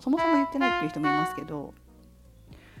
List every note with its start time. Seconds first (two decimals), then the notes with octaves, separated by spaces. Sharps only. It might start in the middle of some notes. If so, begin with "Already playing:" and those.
0.18 E4
0.61 F4
1.04 F#4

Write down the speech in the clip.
そもそも言ってないっていう人もいますけど。